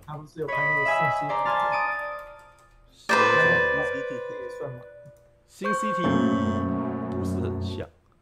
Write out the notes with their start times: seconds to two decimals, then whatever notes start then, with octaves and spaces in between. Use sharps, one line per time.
0.48 C#5 D#5 B5
0.85 E5 G#5 E6
1.29 C5 D5 A#5
1.45 G#5 A5 C6 F6
1.72 D#6 D7 D#7
3.09 B4 C5 D5
5.64 C5 C#6 G6
6.04 F#2 B2 F#3 A3 A#3 C#4 A4